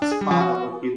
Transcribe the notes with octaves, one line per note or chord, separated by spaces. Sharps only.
D4
G#4
G3
F3
F#4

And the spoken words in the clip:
espada, porque